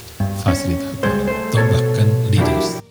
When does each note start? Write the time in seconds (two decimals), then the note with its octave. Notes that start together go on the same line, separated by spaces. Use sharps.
0.20 G2
0.48 C#4
1.03 C#2 G3 G#3 C5
1.28 A3 C5
1.57 B2 A4 C#5
2.38 F3 F#3 A#3 D4 E4 G4